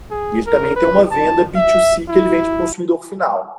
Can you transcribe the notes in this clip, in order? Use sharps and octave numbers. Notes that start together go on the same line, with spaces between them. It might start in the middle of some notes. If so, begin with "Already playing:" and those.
G#4
A#4
B4
A5
E5
E4